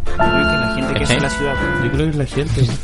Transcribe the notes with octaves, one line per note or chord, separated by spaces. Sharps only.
F#2 F3 A3 E5 A5 F6
B4
G2 C#3 F3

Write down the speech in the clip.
Yo creo que es la gente que hace la ciudad. po. Yo creo que es la gente.